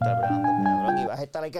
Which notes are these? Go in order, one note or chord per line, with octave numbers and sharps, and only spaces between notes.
A#2 F5
G5
D4
G#5
G3
G#5
F4 G5